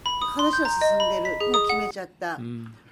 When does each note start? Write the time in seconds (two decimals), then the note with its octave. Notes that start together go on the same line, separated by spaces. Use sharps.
0.06 B5
0.22 D#6
0.39 C6
0.53 G6
0.65 A#5
0.81 D#5
1.00 B5
1.25 B6
1.40 G#4
1.54 D#6
1.70 F#5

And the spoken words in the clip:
う話は進んでる。もう決めちゃった、うん。